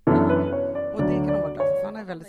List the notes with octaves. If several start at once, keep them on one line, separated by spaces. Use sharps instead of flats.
F#2 E3 B3 D4 A4
B4
C#5
D5
D2 D3 F#3 D5
D5
C#5